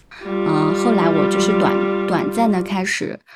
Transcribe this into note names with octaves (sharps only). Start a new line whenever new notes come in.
G3 F4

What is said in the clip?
嗯，后来我就是短短暂的开始